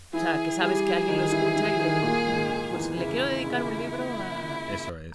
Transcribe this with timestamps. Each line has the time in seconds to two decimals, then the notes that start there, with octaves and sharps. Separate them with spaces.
0.13 E3 E4 G#4
0.60 G3 G4 G#4
1.08 D#3 D#4
1.32 E3 E4
1.56 E3 E4
1.79 D#3 D#4
2.02 A#2 A#3
2.26 G#2 G#3
2.73 E2 E3
2.97 C#3 E4
3.44 C#3